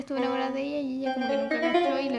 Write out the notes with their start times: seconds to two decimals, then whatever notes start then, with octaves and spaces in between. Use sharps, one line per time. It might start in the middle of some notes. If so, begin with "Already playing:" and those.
0.16 B3
1.06 C4
1.21 C4
1.29 C#4
1.51 D#4
1.62 E4
1.74 F4
1.85 C#4
1.97 C#4